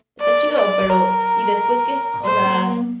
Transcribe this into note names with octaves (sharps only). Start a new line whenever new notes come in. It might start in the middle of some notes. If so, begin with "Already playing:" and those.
D5
D5
A#4
C5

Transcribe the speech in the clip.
está chido, pero ¿y después qué? O sea.